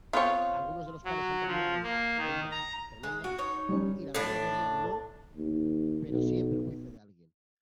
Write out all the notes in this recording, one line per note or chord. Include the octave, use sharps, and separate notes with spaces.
B3 C4 F4 C#5
F#3
F3
A#3
D#3
A#5
G#3
F#4
D#4 C#5
G3 C#4
A2 D4
D#2
B1